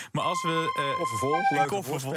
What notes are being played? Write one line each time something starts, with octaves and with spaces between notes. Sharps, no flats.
C6
G5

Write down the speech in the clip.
Maar als we... Uh, koffer vol, leuke koffer vol.